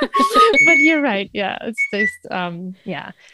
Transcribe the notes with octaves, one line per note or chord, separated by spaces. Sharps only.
C#6
D#6
C#7
C#7
B6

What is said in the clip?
but you're right. Yeah, it's just um, yeah,